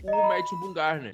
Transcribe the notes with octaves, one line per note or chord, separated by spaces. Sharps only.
D#5
A#5
D#5
B5